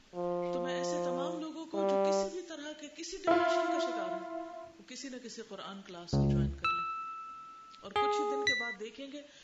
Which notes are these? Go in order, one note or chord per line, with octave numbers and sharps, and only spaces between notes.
F3
G3
E4 F4
C#2
E6
G#4
B6